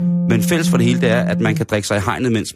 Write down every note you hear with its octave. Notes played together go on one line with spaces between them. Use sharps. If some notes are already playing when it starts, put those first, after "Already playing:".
Already playing: F3
F3
D#3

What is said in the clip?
men fælles for det hele, det er, at man kan drikke sig i hegnet, mens